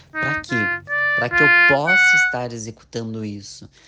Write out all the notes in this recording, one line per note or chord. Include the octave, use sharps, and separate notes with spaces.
D#4
F4
D5
F4
F#5